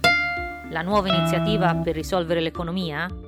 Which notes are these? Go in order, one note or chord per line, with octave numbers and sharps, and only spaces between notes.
F5
E3 E5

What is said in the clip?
La nuova iniziativa per risolvere l'economia?